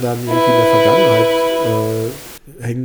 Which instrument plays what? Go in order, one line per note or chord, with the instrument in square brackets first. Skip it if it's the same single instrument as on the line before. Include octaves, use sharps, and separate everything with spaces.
[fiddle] E4 B4